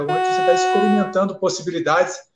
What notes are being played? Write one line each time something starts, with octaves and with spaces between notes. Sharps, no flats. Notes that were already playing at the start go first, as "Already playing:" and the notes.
F#4